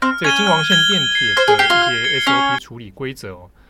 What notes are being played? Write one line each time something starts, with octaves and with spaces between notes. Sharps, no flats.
C4 F6
C#4 G#6 D#7 G7
F6
G#6 D#7 G7
F6
C7 G7
C5 F6
G#4
G4 C7 G7
F4
F6
G#6 C#7 G7
C#4 F6